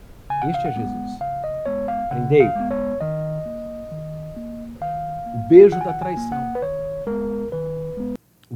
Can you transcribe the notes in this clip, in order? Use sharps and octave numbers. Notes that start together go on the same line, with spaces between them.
C#3 G#5
F#5
F5
F#5
G#3 B3
C#3 F5
D#5
G#3 B3 C#5
F5
C#3 F#5
F5
G#3 B3
C#5
D#3 D#5
A#3
D#3
A#3
D#3 F5
A#3
D#3 F#5
G#5
F#5
G#5
A#3
F#5
B4
D#3 C#5
G#3 B3 A#4
D#3 B4
G#3 B3